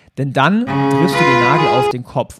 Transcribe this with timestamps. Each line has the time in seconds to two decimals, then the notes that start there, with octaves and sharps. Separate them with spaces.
0.66 C#3
1.12 F4 B4
1.56 G#4